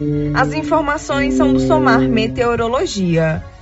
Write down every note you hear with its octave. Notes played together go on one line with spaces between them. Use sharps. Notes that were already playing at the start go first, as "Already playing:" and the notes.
Already playing: D3
C3